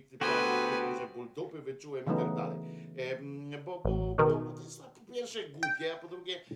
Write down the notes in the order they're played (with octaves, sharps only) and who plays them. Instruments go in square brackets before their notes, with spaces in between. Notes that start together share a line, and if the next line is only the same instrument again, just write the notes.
[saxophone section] D2 B3 A4 [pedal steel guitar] F#4 G4 C5 [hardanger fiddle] B4 G#5
[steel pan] C#3 E3 F#3 A3 B3 D#4
[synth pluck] A1
B2 D#3
G5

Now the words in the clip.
typami, typu, że ból dupy wyczułem i tak dalej. Bo, bo, bo, bo to jest po pierwsze głupie, a po drugie,